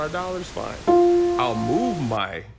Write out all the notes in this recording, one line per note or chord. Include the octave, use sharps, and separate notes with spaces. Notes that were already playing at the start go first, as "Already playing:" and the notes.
F4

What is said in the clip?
our dollars, fine. I'll move my